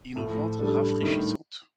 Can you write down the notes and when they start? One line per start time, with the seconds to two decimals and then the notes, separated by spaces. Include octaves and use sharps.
0.15 A2 F3 A3
0.59 G3 D4 A4
1.02 A2 D#3 G3